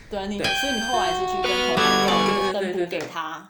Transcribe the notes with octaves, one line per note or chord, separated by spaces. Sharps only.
G5 G#5 G6
F#4
B4 F#5 F6
G3 B3 A4 D6 G#6
D5 G#5 C#6